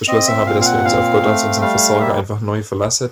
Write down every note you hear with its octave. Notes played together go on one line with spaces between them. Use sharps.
C4 D#5
E5
A#2 F5
F5
F#5
C4 F5
A3
G3 F5
A#3 E5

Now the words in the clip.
beschlossen haben, dass wir uns auf Gott als unseren Versorger einfach neu verlassen.